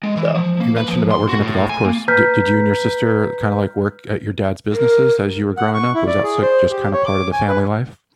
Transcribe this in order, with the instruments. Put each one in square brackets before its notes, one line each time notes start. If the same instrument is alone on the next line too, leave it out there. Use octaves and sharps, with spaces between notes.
[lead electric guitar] G#3
E3
F3
A#3
B4
F3
C6
F#4
A2
G#5
A#3
[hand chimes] B4 A#5 F6 G6 B6
[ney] A#4
[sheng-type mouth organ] F#5
C#6
E4
D5
G#4
C5
G4
C#5
D6
G#5
B4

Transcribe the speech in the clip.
So you mentioned about working at the golf course. Did, did you and your sister kind of like work at your dad's businesses as you were growing up? Was that like just kind of part of the family life?